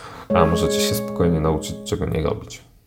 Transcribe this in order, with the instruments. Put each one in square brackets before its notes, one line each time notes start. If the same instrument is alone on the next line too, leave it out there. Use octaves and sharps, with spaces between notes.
[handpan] G#3 C#5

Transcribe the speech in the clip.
a możecie się spokojnie nauczyć, czego nie robić.